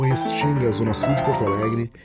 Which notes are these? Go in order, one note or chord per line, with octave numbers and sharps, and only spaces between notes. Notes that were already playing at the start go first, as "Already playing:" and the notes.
A5
E3 G5
G5
A3
G5
E2 A#5
G3
D3
E1
D2 E5
F5
F3 G5
A5
G3 A#5
G3 C#6
D6